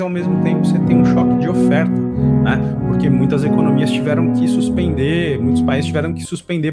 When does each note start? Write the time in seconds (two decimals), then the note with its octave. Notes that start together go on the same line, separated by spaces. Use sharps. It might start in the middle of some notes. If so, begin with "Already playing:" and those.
0.17 G#2 D#3 F#3 A#3 C#4
0.81 E2 B2 F#3 B3
1.45 B2 F#3 B3
2.10 D#2 C#3 G#3 B3
2.74 C#2 B2 F#3 C#4
3.39 B2 G#3 C#4
4.03 A#2 G#3 B3
4.67 E2 C#3 G#3
5.31 F#2 E3 B3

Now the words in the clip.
ao mesmo tempo você tem um choque de oferta né? Porque muitas economias tiveram que suspender, muitos países tiveram que suspender